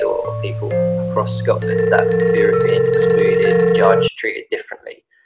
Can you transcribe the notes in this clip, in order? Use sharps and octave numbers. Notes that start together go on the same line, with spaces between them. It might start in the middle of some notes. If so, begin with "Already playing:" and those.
Already playing: D5
A2
F3 C5
A2
F3 A4
A#4
A4
A#4
A4
A#4
F3 A4
A#4
A4
A#4
A4
C3 A#4
A4
A#4
A4
A#4
A4
F3 A#4
A4
A#4
A4
A#4
F3 A4
A#4
A4
A#4
A4
A#4
C3